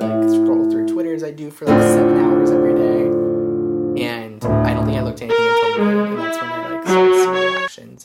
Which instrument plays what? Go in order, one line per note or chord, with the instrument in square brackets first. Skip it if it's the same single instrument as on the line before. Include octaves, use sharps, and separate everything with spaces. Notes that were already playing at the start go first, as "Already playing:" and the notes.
[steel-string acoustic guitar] A2
[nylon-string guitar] F2 A2 D3 F3 C4 D4
[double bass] D2 A2
[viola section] A#4
G#3
E4
F#3
C#5